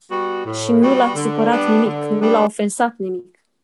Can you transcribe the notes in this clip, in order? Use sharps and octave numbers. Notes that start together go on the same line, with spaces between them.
G3 B3 F#4
A2
G3 B3 F#4
D3
G3 B3 D4
D3
G3 B3 D4